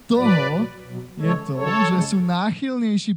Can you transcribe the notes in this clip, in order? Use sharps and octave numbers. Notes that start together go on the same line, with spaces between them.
A2 F#3 B4 D5
B2 F#3
B2 F#3
C#3 E3 G#3 A4 C#5
C#3 F#3 A4 C#5
C#3 G#3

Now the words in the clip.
toho je to, že sú náchylnejší